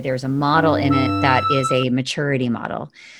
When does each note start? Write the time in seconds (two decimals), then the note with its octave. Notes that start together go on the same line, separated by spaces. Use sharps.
0.50 G2
0.90 E6